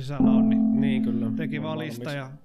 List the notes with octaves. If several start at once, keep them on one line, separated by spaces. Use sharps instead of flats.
A3 A#3 C4